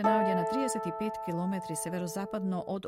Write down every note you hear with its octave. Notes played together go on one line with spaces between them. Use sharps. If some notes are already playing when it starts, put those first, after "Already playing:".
A4 E5